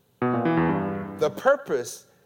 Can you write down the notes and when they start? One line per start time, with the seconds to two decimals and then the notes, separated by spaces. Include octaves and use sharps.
0.22 B2
0.33 A#2
0.45 E3
0.57 E2
0.69 G2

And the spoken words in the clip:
The purpose